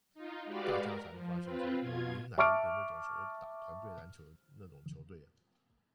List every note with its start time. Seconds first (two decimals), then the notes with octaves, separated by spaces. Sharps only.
0.14 D#4 F4
0.45 G#3 F#4 G4 B4 D5 F5
0.80 A#4
1.11 F3
1.43 C4 F4 B4
1.80 B2 F4 G#6
2.38 E5 A5 C#6 D6 F6 D7